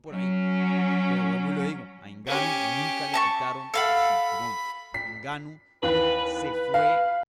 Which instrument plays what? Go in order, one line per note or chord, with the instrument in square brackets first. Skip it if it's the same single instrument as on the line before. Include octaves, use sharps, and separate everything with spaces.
[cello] F#3 C#4
[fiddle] C#4 G4
[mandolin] A5 A#5 C#6
[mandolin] A4 F5 F#5 [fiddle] B5
[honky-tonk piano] B6
[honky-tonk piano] D#2 E3 [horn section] B4
[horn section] B4
[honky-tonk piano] F5